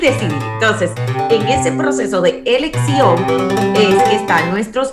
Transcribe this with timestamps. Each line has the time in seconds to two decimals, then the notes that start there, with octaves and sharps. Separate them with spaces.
0.07 A2
0.19 B2
0.30 A2
0.40 A2
0.96 B2
1.07 C3
1.19 D3
1.30 D3
1.40 C3
2.73 B2
2.88 C3
3.02 B2
3.17 C3
3.28 E3
3.38 F#3
3.50 G3
3.57 A3
3.61 G3
3.75 F#3
3.91 G3
3.99 B3
4.05 A3
4.28 D4
4.38 C4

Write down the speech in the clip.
decidir. Entonces, en ese proceso de elección es que están nuestros